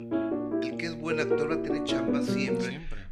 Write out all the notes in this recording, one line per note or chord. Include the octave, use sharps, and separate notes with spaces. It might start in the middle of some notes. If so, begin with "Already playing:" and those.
Already playing: A#2
C#4 E4
A#2 D4 F#4
E4 G4
A#2
A#2 A#4
G4
F#4 A#4
A#2 E4 G4
D4 F#4
A#2 C#4 E4
B3 D4
B2 G3
F#3 A#3